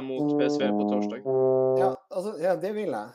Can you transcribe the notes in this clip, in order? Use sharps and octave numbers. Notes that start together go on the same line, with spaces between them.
D3
G#2
C3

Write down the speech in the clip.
mot PSV på torsdag. Ja, altså, ja, det vil jeg.